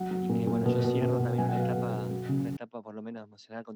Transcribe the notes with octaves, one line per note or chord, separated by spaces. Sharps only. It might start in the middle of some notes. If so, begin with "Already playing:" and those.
Already playing: F#3 F#5
F#3
A#2
A#2
B2
B2
B2
B2
F#3 G#5
F#5
B2 F5
B2 F#5
F#3
F#3
C#3